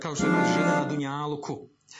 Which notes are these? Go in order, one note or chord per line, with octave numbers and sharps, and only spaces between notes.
F3 F#3 G#3 C4 D4 D#4 F5